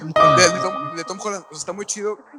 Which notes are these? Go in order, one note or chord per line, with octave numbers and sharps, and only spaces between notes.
D#5 D6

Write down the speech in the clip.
Tom Holland. De, de Tom, de Tom Holland, o sea, está muy chido.